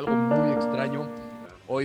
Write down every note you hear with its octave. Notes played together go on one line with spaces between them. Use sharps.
A#3
D4
A#3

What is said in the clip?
algo muy extraño. Hoy